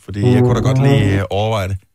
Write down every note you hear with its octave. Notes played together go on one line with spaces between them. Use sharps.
B2
F1
C3
C#3
G1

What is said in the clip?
Fordi jeg kunne da godt lige øh, overveje det.